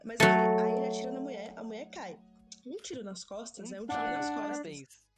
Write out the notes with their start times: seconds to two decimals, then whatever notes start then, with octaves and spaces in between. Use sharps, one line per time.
0.20 F#3 A3
3.89 G#2 D4 F#5